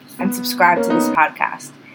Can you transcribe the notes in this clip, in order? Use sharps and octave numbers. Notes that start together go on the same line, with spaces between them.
B3
A#3 C#4
B3 D#4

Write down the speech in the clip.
and subscribe to this podcast.